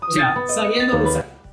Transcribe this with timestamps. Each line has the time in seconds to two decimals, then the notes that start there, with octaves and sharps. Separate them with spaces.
0.02 D#6
0.19 A6
0.36 B3
0.49 D#5
0.64 C#7
0.80 A6
0.92 D#2
1.05 B4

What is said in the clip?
O Sí. sea, sabiéndolo usar.